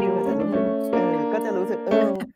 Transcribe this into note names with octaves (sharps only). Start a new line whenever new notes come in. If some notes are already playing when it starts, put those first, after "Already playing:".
Already playing: G3 A#3
C#4
D4
A3 C#4
A#3 D4
A3 C#4